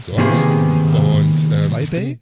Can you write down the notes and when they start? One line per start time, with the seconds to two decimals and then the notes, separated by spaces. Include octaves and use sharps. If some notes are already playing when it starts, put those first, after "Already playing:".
0.18 C3 D#3 A#3 B3 G#4 C5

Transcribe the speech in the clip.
So. Mhm. Und, ähm, zwei Bay?